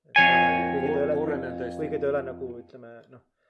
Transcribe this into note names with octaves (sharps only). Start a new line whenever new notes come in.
F2 D#3 C#5 G#5